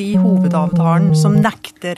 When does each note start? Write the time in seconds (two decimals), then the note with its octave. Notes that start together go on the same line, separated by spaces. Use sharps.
0.14 F#3
0.45 F3
0.73 F3
0.77 E3
1.09 D#3
1.34 D#3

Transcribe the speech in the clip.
i hovedavtalen som nekter